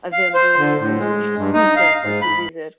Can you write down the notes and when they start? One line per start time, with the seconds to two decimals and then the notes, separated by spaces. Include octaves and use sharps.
0.12 F5
0.34 C5
0.58 D3
0.80 A2
1.00 G#3
1.37 G2
1.53 D#4
1.76 F5
2.04 G#2
2.22 B5